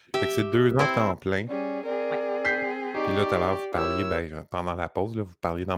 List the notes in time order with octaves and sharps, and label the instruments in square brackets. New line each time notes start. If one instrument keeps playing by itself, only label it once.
[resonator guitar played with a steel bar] G4 [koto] E5
[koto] C4 E4 C5
[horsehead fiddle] G3 G#4 [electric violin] C#4 [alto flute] D5
[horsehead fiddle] C4 G#4 [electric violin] A#4 [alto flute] D5
[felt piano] G6 B6 C7
[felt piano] D#4 [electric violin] G4 D5 [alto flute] C#6
[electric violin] E4 E6 [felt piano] G4 [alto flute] A#4 [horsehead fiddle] C#5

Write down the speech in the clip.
Fait que c'est deux ans temps plein. Oui. Puis là, tout à l'heure, vous parliez, ben, pendant la pause, là, vous parliez dans